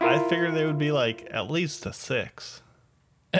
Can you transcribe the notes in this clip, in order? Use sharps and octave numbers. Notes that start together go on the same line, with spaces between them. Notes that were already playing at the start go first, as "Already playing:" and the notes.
E4 F4 A#4